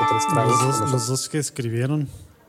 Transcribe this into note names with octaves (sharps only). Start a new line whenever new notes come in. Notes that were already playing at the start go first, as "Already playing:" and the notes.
Already playing: D4 A4 D6
D6
E6